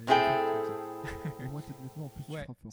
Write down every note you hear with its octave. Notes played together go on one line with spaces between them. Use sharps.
A2 C4 E4 G#4 A4 G5